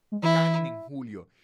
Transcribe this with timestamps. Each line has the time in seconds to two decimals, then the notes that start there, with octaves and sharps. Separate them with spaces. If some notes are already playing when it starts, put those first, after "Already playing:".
0.12 G#3
0.23 E3 E4